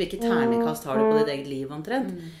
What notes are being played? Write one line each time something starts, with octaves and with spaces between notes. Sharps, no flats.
A#3
A3